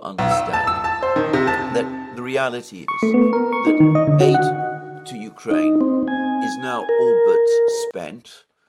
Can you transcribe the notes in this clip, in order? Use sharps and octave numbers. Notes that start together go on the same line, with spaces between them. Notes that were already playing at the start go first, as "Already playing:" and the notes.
B1
E6
A5
E6
A5
C5
D#3
C3
A5
C#6
A3
B3
A#4
C#6
D#4
D#3
D#5
D3
F#4
F#5
D#4
C4
G#5
A#4